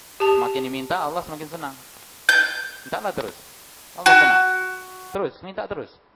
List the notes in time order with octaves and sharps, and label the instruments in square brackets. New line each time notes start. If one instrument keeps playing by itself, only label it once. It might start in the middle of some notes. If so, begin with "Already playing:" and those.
[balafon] G4 A5
[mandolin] G6
F#4